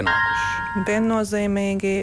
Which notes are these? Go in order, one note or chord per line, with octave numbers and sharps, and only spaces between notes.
A#5 C6 F6 G6 G#6 A#6